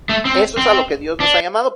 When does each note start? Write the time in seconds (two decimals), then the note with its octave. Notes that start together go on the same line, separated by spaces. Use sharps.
0.09 A3
0.25 C4
0.57 C4
1.20 D4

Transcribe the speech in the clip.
Eso es a lo que Dios nos ha llamado.